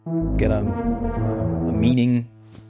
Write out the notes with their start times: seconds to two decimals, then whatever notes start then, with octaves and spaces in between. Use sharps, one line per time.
0.06 E3
0.21 G#1
0.40 F2
0.66 A#3
0.84 E1
1.04 A#3
1.17 A2
1.40 E2
1.60 E2
1.74 E3